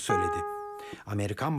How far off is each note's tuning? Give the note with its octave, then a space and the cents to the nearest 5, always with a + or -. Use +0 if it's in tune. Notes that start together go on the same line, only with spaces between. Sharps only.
G#4 -15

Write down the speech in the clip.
söyledi. Amerikan